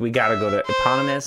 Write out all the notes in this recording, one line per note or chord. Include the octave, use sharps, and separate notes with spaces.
E5
C5